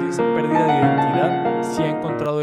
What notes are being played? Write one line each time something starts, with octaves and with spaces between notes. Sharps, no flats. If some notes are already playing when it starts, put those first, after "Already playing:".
Already playing: C#3 F3
A#3
D#4 A5
F#5
C#3 F5
A5
F3 F#5
F#5
A#3 F5
D#4
A#2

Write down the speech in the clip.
y esa pérdida de identidad, sí ha encontrado